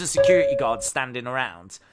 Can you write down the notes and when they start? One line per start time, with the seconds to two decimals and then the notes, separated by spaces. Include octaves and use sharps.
0.17 C#5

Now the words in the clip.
of security guards standing around.